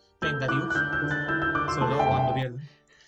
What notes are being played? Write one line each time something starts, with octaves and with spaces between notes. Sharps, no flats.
A3 E6 G6
E4 D6 F#6
F#6
D3 E6 G6
E6 G6
D3
F#6 A6
E4 E6 G6
E6 G6
D3 D6 F#6
C6 E6
A3 A5 C6
E5 G5
G2
E5 G5